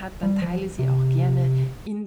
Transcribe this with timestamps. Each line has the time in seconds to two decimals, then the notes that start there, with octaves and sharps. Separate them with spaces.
0.23 G3
0.42 F3
0.79 C3